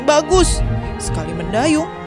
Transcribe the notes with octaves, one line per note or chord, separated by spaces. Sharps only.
A#2
A2
G#2
A2
A#2
A2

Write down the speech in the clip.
yang bagus. Sekali mendayung,